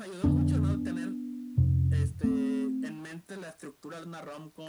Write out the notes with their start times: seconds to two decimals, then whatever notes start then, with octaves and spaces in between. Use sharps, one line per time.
0.24 F2 D3 B3 D4
1.57 F2 C3
2.24 A3 C4